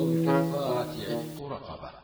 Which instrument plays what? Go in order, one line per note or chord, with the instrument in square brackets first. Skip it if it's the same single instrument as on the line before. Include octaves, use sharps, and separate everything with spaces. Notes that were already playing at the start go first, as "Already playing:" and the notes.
Already playing: [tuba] E3
[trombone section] C#3
[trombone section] B2 [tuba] D#3
[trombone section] A#2 [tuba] D#3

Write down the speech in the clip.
الكفارة عتق رقبة.